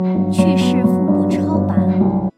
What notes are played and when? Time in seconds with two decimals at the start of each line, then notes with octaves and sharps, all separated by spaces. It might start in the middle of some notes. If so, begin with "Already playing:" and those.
Already playing: F#3
0.15 G1
0.38 F#3
0.61 B3
0.84 F#3
1.08 G2
1.31 G1
1.55 G1
1.77 F#3
2.00 C2